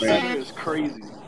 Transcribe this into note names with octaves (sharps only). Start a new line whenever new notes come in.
C#4 D#5
B3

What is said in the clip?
center is crazy.